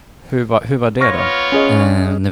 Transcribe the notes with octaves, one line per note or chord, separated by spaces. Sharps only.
B3 F4 C#5 C#6 F6 A#6
C#4 G#4 D#5